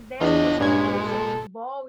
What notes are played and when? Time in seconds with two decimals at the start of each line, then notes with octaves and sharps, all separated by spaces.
0.21 E2 D4 F4 C#5 D#5
0.60 G2 A#2 G#3 C#4 G#6
1.07 A4